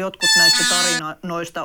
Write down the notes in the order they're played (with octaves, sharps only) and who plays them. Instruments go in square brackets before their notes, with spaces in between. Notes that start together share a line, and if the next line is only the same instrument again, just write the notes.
[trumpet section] A5
B3